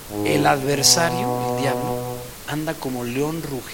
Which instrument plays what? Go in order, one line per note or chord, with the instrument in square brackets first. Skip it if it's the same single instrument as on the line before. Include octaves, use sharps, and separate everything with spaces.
[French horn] G#2
B2